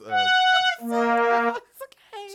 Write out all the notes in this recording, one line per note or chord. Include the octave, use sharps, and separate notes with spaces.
F#5
A#3